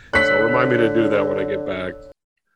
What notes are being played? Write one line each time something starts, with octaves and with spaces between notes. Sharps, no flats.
D3 C#5 E6 F#6 B6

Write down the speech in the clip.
So remind me to do that when I get back.